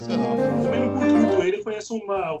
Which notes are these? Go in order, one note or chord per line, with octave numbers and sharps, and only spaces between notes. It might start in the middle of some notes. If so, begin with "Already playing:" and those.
Already playing: A#2
G#3 A#3
A#3
D3
C4
G2 A#3
G2 C4
G#3
G2 D4
F4
D#4
G4